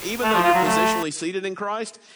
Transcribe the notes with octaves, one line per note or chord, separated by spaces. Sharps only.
A3
F3
F4
F#3
A3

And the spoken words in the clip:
Even though you're positionally seated in Christ,